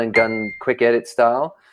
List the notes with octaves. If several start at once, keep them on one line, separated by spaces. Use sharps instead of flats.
C7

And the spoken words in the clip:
and gun, quick edit style.